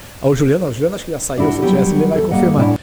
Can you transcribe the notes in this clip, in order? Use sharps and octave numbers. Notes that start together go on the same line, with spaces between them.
D4 E4 F#4
F#3 G3 B3 G4
E2 A4
G3 A#3 D#5 F#5
A2 C#4 D4 E4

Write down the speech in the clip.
Ah, o Juliano, o Juliano acho que já saiu, se tivesse ele vai confirmar.